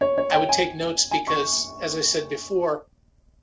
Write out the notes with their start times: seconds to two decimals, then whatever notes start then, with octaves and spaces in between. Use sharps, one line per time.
0.01 C#5
0.18 C#5
0.32 G5
0.49 G#5
1.11 G#5
1.27 C#6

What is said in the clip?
I would take notes because, as I said before,